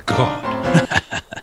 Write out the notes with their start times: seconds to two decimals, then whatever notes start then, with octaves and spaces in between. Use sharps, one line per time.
0.08 D4 D#4 F5
0.43 F#2 A2 C4 C6
0.63 E3 F3 B3 C4 F4 C#5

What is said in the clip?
god.